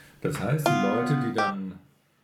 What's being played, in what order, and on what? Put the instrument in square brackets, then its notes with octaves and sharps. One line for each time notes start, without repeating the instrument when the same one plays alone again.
[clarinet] B3 [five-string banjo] F4
[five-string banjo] G4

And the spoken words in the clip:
Das heißt, die Leute, die dann